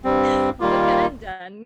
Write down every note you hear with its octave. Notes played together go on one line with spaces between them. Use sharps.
G2 G3 C4
D#3 G3 A#3 F4